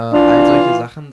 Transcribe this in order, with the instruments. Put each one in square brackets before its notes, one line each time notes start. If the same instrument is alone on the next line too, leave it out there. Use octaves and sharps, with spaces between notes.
[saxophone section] E3 F4 [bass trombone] D4